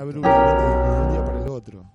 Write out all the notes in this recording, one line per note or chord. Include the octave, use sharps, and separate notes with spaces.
B1 B2 C#4 G4 A#4